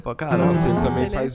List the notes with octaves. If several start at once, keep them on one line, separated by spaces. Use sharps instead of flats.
F3
F3
E3
F3
E2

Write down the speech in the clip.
pra caramba. Nossa, ele Nossa, também ele é faz